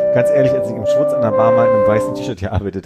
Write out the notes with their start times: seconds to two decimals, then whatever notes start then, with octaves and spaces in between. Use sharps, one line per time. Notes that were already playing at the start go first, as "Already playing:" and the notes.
Already playing: C3 E3 G3 D5
0.83 D3 C4 D5
1.30 C5
1.76 C3 G3 D4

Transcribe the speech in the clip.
Ganz ehrlich, als ich im Schwutz an der Bar mal in einem weißen T-Shirt gearbeitet